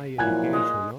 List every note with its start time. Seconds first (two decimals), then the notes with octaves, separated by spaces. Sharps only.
0.18 A#2 F3 F#3 E4 G#5 F#6 G#6
0.53 G#3